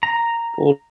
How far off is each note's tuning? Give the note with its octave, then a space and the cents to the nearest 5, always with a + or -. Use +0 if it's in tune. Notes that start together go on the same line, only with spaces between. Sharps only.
A#5 -5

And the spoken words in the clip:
Pô,